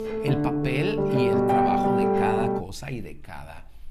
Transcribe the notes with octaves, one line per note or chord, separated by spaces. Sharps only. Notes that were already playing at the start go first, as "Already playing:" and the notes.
Already playing: A3
A3
D3
D3
A3
A3
G3
G3
B2
B2 G5
G3
G3
A3
A3
B2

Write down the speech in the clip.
el papel y el trabajo de cada cosa y de cada